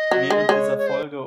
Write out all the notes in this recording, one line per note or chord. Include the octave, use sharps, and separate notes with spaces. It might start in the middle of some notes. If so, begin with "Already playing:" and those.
Already playing: D#5
F#3
G#3
G#3 C#5
C#5
C5